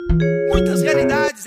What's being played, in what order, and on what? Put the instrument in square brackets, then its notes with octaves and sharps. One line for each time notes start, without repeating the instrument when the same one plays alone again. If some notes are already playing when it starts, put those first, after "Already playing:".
Already playing: [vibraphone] F4
[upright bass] E3
[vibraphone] G#4 C#5
[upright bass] F#3 [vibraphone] F4
[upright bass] C3 [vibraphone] G#4
[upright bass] C#3 [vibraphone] C#5
[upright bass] C3
A#2